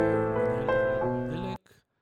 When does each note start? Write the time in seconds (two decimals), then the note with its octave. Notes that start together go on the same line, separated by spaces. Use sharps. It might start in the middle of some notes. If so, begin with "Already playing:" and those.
Already playing: A2 E3 A4 C5
0.14 A4
0.36 B4
0.69 C5
1.01 B2